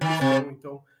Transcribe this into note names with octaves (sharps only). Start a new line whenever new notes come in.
D#3
C3